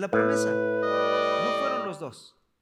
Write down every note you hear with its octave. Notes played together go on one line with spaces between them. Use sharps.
A2 B4
G3 D5 D#5